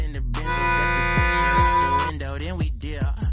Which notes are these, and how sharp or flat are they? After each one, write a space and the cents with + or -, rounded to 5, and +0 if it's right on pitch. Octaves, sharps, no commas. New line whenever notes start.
F3 +0 B4 +0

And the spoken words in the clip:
In the benzo, got the swisher out the window, then we dip.